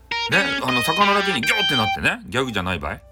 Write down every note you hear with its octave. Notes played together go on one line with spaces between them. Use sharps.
A#4
C#4
D#5
G3
G5